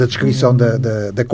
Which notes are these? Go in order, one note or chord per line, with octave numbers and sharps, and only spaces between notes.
G2
G#3
C3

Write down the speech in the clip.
a descrição da, da, da,